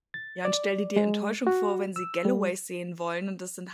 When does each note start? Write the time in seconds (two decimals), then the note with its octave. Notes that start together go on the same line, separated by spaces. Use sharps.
0.14 A6
0.45 D5
0.96 G#3
1.47 F#4
1.96 E6
2.25 G3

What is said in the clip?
Ja, und stell dir die Enttäuschung vor, wenn sie Galloways sehen wollen und das sind